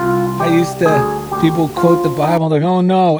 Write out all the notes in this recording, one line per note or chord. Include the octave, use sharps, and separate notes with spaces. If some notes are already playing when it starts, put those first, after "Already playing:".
Already playing: C2 F4
G3 G4
D2 G#4
D2 G4
F3 F4
D#4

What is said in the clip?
I used to, people quote the Bible, they're like, oh no.